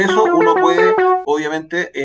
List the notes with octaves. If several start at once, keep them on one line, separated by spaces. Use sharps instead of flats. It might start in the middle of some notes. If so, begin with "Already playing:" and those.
F#4
F4
A4
F#4
A4
F#4